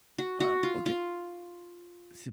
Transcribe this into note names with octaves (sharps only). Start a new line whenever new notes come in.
F#4
F#4
F4
F4